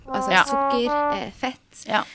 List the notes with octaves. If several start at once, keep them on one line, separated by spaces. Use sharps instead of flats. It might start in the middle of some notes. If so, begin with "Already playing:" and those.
C4
C#4
D4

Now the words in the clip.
altså Ja. sukker, eh, fett Ja.